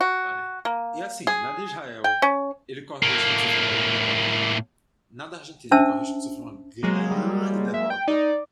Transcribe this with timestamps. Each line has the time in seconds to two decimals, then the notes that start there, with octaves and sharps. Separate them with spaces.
0.01 F#4
0.65 A#3
1.27 G#4
2.04 G5
2.22 C#4
3.03 A2 A#3
5.71 C#4 D4 C5 E5 A5 E6
6.83 F#3 G#3 A#3
7.11 G3
7.74 E5
7.90 G5
8.08 D#4 D5